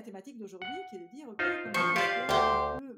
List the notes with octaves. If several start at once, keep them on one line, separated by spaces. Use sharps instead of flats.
F#5
D#4 F4 C5
F3 C5 C#6
F4 G4 C5 D5 F5
D2 G4 C5